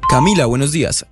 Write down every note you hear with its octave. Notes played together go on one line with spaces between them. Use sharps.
C6
A5
A#5